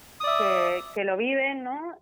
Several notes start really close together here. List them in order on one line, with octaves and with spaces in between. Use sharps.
D#6 D5 E5